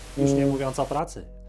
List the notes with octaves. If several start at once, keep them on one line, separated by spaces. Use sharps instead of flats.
C#3